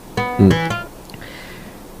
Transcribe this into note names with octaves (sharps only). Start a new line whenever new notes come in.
B3
E3
F4